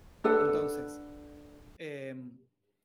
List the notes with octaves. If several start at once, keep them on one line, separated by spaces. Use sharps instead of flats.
D4 A4 B4 F#5